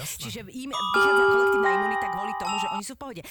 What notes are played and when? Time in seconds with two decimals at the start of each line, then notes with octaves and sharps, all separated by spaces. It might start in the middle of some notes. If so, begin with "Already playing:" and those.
0.73 B5 D6 D#6
0.94 G4 G#5 D6 F6 F#7
1.64 G5 C6 A#6
2.45 A5 E6 F7